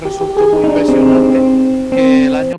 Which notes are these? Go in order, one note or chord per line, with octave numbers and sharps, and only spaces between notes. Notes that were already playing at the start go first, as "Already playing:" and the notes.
G4
G4
G#4
D#4
D#4
D4
C4
C4
C4
C4